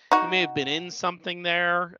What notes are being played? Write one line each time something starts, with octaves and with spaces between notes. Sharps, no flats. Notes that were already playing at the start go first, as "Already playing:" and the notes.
D#4 F#4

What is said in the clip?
He may have been in something there.